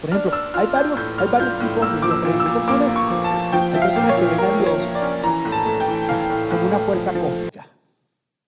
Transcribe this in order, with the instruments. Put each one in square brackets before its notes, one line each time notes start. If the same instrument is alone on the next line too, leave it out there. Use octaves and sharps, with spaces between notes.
[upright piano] D4 F6
D4 E6
F4 F6
D4 G6
A2 G6
G3 F6
F4 G6
A2
A#3 E6
F3 D6
E6
A#2
E6
A#2
A#3 D6
A#3
C#6
F3
A5
F3
F3 G5
F3 E5
F5
A#2
A#4
C#5
A#2
A#2 A#4
F3
C#5
F3
D5
C#4
E3 A#5
A2
A5
A3
G5
E3
E3 F5
A2
A2
A3
F3
F3